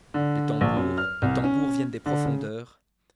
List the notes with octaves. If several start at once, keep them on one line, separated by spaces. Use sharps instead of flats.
D3
A#1
F#2
F6
C2
C#4
D3
C#3